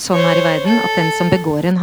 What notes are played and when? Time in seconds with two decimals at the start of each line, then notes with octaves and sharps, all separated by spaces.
0.13 C5 C#5
0.67 A4